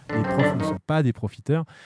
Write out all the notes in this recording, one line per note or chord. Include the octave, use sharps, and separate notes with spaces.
F#2 D3 D4
C3 C4
D3 D4
D#3 D#4